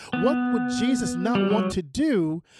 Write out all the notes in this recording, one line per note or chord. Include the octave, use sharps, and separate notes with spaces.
B3
G3
F#3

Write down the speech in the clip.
What would Jesus not want to do